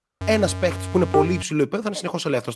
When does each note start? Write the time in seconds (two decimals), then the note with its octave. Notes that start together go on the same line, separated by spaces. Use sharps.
0.21 F#2
1.14 G4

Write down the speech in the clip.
ένας παίχτης που είναι πολύ υψηλό επίπεδο θα είναι συνεχώς ελεύθερο.